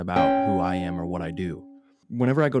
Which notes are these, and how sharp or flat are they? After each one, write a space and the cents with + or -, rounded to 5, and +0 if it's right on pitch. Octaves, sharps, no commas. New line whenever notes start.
C#4 +0 G5 +0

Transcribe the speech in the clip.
about who I am or what I do. Whenever I go